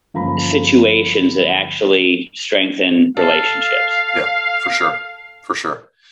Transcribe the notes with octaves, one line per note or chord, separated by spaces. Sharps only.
G1 F3 A#3 C#4 A#5 B5
A4 F5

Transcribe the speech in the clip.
situations that actually strengthen relationships. Yeah, for sure. For sure.